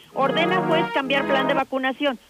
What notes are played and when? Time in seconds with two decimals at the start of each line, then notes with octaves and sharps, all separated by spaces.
0.13 D#3 F#3 A#3 G#4
0.58 A#4
1.02 E3 G#3 D#4 G#4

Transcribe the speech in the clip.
Ordena juez cambiar plan de vacunación.